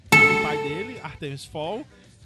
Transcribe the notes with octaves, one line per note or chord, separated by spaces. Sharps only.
A4